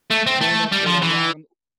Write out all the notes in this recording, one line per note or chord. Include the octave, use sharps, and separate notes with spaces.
A3
C4
A3
G3
F3
E3